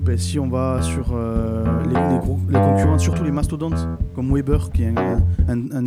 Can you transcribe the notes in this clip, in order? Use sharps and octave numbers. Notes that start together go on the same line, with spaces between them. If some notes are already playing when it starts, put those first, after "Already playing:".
Already playing: F2
E2
E2
F2
E2
F2
F#2
G2
F2
E2
F2
E2
F2
F2
F2
F2
F#2
F2
E2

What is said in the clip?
ben, si on va sur euh, les, gros, les concurrents, surtout les mastodontes, comme Weber, qui est un,